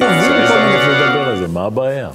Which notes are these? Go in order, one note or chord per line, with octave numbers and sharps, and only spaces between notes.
B3 C#4 F#4 D5 F5 F#5